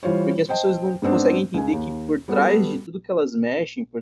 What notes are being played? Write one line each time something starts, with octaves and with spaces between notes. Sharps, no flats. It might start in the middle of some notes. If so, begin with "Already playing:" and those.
E3 G3 F4 C5 C#5
C5 D#5 G5 A5
G#2 B3 C4 D4
C#2 G#5
D#2
G3 B3 F#4 A4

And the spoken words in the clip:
Porque as pessoas não conseguem entender que por trás de tudo que elas mexem, por